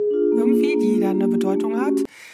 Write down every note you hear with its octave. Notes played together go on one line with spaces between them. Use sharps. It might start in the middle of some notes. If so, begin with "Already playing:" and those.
Already playing: G#4
D4 F4
A#3
D4 F4
A#3
D4 F4
A#3 G4
D4 F4
A3
C#4 F#4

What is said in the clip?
irgendwie, die dann eine Bedeutung hat.